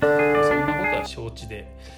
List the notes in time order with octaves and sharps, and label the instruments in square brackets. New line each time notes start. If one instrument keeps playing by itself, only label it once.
[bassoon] D3 [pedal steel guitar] D4
[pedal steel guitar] G#4
D5
D4
D4
G#4